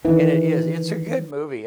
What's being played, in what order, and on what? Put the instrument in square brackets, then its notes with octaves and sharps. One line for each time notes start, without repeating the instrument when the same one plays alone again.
[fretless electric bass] D#3 E3